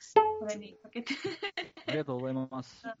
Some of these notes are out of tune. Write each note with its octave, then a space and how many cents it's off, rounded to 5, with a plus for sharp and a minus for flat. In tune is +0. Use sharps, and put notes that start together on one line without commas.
A4 -35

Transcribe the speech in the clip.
これにかけてありがとうございます。